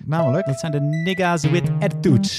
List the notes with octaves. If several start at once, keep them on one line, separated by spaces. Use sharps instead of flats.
E5
B6
C#3
D#3
G3